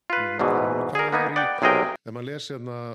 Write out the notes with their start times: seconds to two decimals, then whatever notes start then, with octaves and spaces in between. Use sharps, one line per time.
0.10 F4 B4
0.39 E2 G#2 B2 E3
0.95 G#4 A#4
1.12 A#3 B3 D#4 G#5
1.36 D5 F#5 G5
1.62 B1 C3 G#4 A#4 D#5 G5